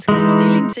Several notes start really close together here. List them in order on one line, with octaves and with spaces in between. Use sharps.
G#3 E3 D#4